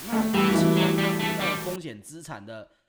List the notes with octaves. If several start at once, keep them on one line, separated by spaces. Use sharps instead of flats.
A3 A4
E3 G3 G4
F#4
E3 E4
F#3
G3
A3
G3